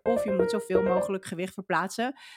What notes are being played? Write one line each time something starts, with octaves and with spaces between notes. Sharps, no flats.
C5
D5
C5
A#4
A#4
C5
D5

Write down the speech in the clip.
Of je moet zoveel mogelijk gewicht verplaatsen.